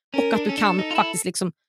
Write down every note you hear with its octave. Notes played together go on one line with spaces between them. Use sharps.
C#4 A#4
D4
C#4 A4
D4
D#4
F4
E4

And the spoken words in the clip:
Och att du kan faktiskt liksom